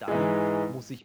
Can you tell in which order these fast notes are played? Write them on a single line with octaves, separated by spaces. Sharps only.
G#3 E3 G#2